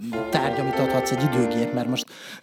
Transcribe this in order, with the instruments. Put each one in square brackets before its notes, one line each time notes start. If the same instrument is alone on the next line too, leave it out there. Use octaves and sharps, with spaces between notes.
[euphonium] A2 [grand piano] F4
[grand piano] G4
[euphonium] A#2
[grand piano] G4
[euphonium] C3 [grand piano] A4
[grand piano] G4
A4
F4
[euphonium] A#3 [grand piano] D4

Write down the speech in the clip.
tárgy, amit adhatsz egy időgép, mert most